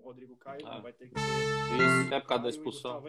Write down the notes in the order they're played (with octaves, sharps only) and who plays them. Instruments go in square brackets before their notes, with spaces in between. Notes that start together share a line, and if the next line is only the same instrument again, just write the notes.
[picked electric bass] C#2 [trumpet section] A4
[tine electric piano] C3 B6 C7 [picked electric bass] F3 [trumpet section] A3 [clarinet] F6